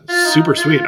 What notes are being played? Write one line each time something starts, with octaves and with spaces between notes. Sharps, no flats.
F4
D#4
F4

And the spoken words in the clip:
super sweet.